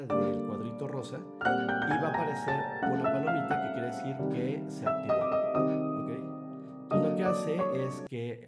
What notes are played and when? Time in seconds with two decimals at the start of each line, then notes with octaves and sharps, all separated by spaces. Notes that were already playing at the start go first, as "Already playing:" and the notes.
0.09 D3 G3 A#3 D5 D6
1.41 F6
1.45 A#2 G3 C4 F#5 F#6
1.68 G5 G6
1.82 G6
1.91 G#5 G#6
2.14 A#5 A#6
2.48 A5 A6
2.82 C#3 F3 A3 F#5 F#6
3.04 E5 E6
3.27 F5 F6
3.51 F#5 F#6
4.18 C3 D#3 G3
4.86 E5 E6
5.09 D#5 D#6
5.21 D6
5.32 D#5 D#6
5.54 C3 D#3 G3 C4 D#5 D#6
6.91 D3 F#3 A#3 D#5 D#6
7.25 D5 D6
7.59 C#5 C#6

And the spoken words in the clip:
del cuadrito rosa y va a aparecer una palomita que quiere decir que se activó. ¿Ok? Entonces lo que hace es que